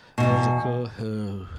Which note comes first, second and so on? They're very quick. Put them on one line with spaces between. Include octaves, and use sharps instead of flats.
B2 G2 E2